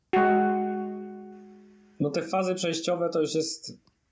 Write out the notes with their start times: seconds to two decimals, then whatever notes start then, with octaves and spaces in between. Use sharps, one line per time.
0.13 G#3 F#4